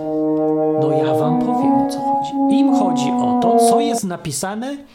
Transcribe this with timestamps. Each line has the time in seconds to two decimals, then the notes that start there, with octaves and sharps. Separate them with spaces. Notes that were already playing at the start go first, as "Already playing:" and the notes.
Already playing: D#3
1.23 B3
1.60 C#4
2.32 C#4
2.69 B3
3.42 A#3